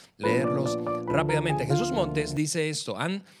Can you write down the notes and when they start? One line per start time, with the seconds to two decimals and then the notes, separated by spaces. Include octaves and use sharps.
0.23 A#2 F3 B3 D4 B4 B5
0.44 D5 D6
0.66 D5 D6
0.86 D5 D6
1.07 D2 D3 F3 B4 B5
1.29 A#4 A#5
1.49 G#4 G#5
1.70 F4 F5
1.91 D2 D3 F3 A#3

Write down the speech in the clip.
leerlos rápidamente. Jesús Montes dice esto, han